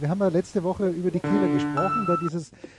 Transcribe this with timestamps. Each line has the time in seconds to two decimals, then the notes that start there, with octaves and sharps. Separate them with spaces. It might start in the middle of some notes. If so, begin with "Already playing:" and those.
1.24 D3
1.77 E6